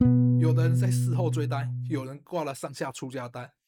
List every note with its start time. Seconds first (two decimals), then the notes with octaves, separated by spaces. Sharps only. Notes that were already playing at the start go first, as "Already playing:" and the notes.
0.01 B2 B3